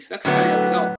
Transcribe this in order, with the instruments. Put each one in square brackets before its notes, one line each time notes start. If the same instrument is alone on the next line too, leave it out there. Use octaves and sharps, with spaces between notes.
[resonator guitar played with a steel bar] A2 D3 F#3 B3